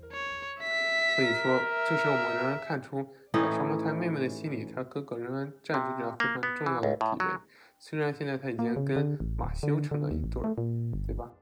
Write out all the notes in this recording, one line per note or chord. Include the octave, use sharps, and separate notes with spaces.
C#5
E5 B6
A#4
E5
A2 E3 C#4 D#4
C3
A#3
B3
E3
C#2
A2
F#3
A#3
C#3
D3
A1
D1
D3
D3
D#2
A1
A3
A#2
G1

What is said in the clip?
所以说，这时我们仍然看出，在双胞胎妹妹的心里，她哥哥仍然占据着非常重要的地位。虽然现在他已经跟马修成了一对儿，对吧？